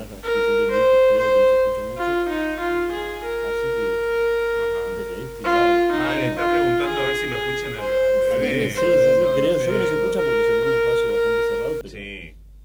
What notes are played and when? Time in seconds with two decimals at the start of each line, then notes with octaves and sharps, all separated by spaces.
0.24 A#4
0.71 C5
1.18 C5
1.98 F4
2.28 D#4
2.60 F4
2.92 G#4
3.23 A#4
5.44 F4
5.92 D#4
6.39 F4
6.86 G#4
7.33 G#4
7.80 C5
8.76 C5
9.23 C5
9.70 A#4
10.17 A#4
10.65 A#4
11.11 A#4